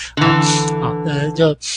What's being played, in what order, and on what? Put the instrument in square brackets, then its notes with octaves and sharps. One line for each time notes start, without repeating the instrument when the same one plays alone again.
[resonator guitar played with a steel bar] D3 E3